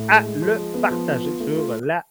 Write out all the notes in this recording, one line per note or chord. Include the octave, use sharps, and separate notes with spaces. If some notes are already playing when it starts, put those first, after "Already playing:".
Already playing: A2
G#3
G#3
F3
G#3
B3
F3
B3
F4
A3
F4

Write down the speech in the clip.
à le partager sur la